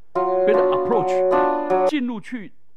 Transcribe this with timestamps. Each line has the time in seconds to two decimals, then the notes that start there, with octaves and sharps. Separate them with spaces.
0.15 F#3 F4
0.53 B3 D4 F4 F#4
0.92 F#3
1.31 B3 D4 F4
1.70 F#3